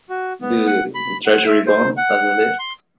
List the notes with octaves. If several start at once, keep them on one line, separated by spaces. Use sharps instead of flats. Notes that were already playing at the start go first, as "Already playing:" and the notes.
F#4
B3
F#5
B5
F#5
E5
C5
F#5
C6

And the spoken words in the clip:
de, de Treasury Bonds, estás a ver?